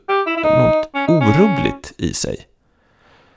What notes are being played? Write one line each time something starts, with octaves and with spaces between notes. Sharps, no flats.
G4
E4
E4
D#4
C#4
D#4
C#4